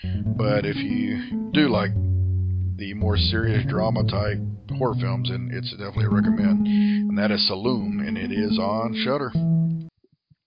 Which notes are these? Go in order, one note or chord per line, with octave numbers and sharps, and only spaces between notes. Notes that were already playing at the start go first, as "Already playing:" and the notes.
F#2
G#2
A2
B2
C#3
D#3
C#4
B3
A3
F#3
G#2
F#2
F#2
E2
F#2
A2
B2
C#3
F#3
B2
A2
F#2
G#2
C#3
B2
A2
G#3
A3
G#3
G#3
G#3
G#3
G#3
A3
B3
A3
A3
E3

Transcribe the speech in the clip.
but if you do like the more serious drama type horror films, and it's definitely a recommend. And that is Saloum, and it is on Shudder.